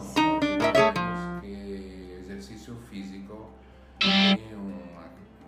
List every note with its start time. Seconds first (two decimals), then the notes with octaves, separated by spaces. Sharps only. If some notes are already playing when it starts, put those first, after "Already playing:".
0.16 D#4 A#5
0.42 D4
0.60 A2 A#4 E5
0.75 A3 G#4 C#5 E5
0.96 F3
4.02 G3 F4 E5